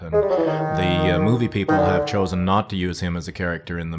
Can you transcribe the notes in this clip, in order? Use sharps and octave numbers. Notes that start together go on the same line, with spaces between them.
G#3
G3
F#3
E3
D#3
D#3
D3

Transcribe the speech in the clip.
And the uh, movie people have chosen not to use him as a character in the